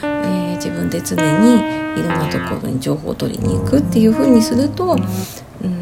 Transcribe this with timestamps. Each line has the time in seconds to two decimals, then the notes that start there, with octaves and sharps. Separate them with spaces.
0.03 D4
1.18 D#4
2.10 F2
3.38 G#1 F#2
3.79 F3
4.13 D#4
4.50 G#2
4.88 G#2 F#3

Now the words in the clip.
えー、自分で常にいろんなところに情報を取りに行くっていうふうにするとうん